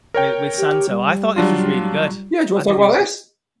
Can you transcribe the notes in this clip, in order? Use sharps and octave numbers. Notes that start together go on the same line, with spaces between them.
A#4 C#5 G5
G4
G3
F#3 D4 F4